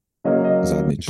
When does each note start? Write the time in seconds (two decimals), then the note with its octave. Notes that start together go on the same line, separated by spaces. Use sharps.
0.24 C#3 F#3 A#3 D#5
0.44 D#5